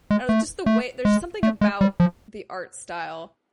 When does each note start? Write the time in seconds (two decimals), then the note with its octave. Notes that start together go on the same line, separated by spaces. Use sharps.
0.11 G#3
0.29 A3
0.66 A3
1.05 G#3
1.43 A3
1.61 G#3
1.81 G3
2.00 F3